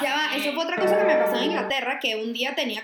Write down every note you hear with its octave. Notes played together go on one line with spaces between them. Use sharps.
G3 A3 F#4 A4 D#5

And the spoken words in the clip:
Ya va, eso fue otra cosa que me pasó en Inglaterra, que un día tenía